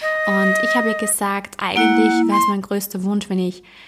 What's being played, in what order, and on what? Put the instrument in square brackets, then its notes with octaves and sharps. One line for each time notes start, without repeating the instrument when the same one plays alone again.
[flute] D#5
[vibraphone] A#3 E4 [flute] F#5
[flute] C6